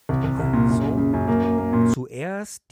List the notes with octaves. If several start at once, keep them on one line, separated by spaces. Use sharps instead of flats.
C2
C2
C2
A#2
F#2
C#3
C#3
F#2
A#3
A#3
A#3
A#2